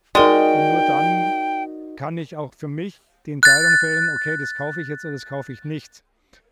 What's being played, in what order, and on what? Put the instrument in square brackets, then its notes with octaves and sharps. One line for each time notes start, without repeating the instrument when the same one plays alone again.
[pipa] G#3 [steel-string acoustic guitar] D#4 F#4 [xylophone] A#4 D5 [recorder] G5
[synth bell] F#6 A6